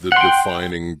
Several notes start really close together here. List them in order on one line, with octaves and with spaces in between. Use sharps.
F#5 C6 G5